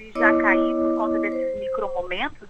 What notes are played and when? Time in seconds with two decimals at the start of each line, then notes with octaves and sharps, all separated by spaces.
0.15 B3 E4 C#5 D#5 D6
1.32 C5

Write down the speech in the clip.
já caí por conta desses micromomentos,